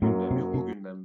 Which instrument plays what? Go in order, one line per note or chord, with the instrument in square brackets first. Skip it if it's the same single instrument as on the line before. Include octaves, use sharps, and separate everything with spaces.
[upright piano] F#2 F#3 A#3 [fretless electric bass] A2
[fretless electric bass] C3
C3